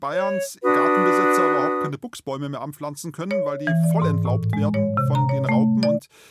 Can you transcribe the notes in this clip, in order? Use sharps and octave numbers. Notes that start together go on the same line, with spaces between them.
C#5
D4 F#4 B4 D#6
C#5
E3
D5
G#2
A2
G#3
C#5
C3
A#5
C#5
A3
D5